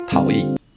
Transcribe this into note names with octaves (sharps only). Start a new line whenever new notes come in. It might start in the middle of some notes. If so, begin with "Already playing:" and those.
Already playing: F4
D3 G3 C4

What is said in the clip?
陶艺、